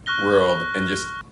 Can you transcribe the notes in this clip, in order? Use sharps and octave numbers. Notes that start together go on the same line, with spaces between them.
C#6 F6 F#6 A#6 G7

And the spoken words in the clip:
world and just